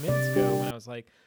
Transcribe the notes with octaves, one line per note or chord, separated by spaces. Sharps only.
C3 D5
G3 D4 G4
G4